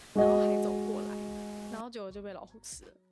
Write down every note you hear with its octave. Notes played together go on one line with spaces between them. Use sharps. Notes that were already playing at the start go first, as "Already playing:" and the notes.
G#3 F#4 D#5